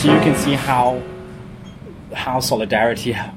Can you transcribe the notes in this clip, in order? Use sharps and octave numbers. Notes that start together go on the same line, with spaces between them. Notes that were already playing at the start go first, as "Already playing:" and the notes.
F3 F#3 G#3 A3 E4 F#4